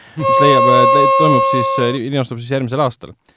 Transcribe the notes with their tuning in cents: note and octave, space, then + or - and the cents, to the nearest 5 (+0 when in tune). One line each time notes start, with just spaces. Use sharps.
C#5 -45